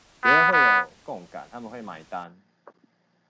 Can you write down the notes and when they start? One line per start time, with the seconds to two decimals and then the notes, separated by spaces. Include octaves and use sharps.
0.24 B3
0.53 B3